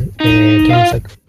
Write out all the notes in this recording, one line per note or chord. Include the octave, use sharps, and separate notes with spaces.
D#4
F4 F5